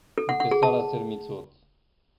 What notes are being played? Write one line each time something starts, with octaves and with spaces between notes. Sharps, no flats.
A4
F#5
F#5
G#4
A5